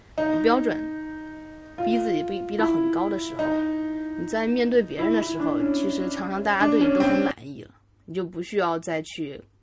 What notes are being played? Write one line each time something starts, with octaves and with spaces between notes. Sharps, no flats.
D#4
F4
E4
D#4
E4
E4
D4
C#4
D4
C#4
C4